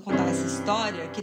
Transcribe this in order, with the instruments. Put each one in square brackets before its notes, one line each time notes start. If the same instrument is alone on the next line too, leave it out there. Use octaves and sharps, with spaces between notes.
[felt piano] G2 C3 E3 G3 C4 C#4